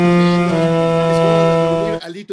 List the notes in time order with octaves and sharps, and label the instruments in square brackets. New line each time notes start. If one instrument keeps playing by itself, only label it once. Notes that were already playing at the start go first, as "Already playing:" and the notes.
Already playing: [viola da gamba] F3
E3